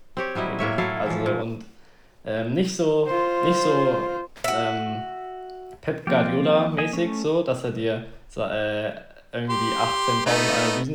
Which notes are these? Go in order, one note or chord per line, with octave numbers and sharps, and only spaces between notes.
C4 G4 C#5
F#3 G3 E4 D#5
A2 A#3 C#5 E5
F#3 E4 A4 F5
E3 F3
A#2
F4 C5
F#4 E5
F3 A#3 C4 F4 G4
D#5 G#5
A3 C#4
G4 C6
A3 B3 D#4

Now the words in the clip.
Wirklich. Also und ähm, nicht so, nicht so ähm, Pep Guardiola mäßig so, dass er dir äh, irgendwie 18.000 Analysen